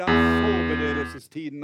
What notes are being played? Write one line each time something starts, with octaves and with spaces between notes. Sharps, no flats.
E2